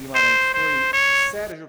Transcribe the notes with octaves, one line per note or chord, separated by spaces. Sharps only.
C5
C5
C#5